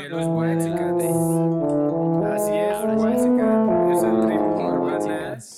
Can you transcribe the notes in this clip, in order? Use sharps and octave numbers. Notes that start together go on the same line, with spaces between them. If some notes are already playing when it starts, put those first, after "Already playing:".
E3
F3
E3
D3
E3
G#3
A3
B3
A3
F3
A2
G#2
F2
G#2